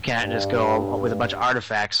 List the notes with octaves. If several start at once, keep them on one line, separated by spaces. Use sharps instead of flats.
G2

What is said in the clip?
can't just go with a bunch of artifacts